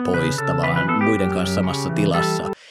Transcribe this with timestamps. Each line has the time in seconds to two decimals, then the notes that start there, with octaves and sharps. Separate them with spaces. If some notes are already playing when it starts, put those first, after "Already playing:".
Already playing: B3
0.13 C#3 B4
0.38 C#3 A4
0.63 E3 B4
0.76 B4
0.88 B3 A4
1.01 G4
1.13 F#2
1.39 F#2
1.63 C#3
1.89 E3
2.14 G3 A4